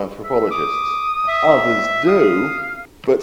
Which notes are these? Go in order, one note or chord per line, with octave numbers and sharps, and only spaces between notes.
E5
D6 D#6
E5
F5 D#6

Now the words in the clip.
anthropologists. Others do, but